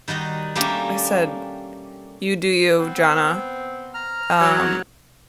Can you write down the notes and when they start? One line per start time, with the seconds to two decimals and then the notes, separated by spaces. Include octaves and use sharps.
0.08 D#3 G3 F#4 D#5
0.55 G3 A3 A#3 C#4 D4 G4
2.79 B3 C4
3.94 A#5 F6
4.40 F#3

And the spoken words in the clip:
I said, "You do you, Jana." Um,